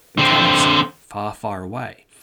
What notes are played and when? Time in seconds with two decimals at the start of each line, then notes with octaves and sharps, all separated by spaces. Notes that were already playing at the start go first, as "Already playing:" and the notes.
0.18 D3 C4